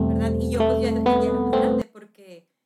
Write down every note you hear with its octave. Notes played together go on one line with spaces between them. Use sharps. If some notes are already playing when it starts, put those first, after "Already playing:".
Already playing: E2 B2 G3 A3 C4
A3
B3
A3 C4